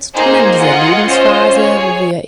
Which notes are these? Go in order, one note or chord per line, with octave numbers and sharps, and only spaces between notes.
A#3 D#4 G#4 C5
F4 G#4 D#5 F#5
C#4 F4 C5 D#5
G#4 C#5 G#5